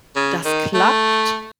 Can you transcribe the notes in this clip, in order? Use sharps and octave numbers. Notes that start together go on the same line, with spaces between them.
C#3
D#3
A3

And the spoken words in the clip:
das klappt.